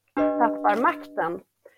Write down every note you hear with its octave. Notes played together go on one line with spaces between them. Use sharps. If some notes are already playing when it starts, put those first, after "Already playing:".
D4 G4 B4 D#5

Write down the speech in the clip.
tappar makten.